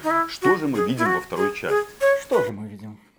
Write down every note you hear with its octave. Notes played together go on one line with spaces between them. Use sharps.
D#4
E4
F#4
G#4
E4
F#4
G#4
G#4
C#5
B4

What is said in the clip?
Что же мы видим во второй части? Что же мы видим?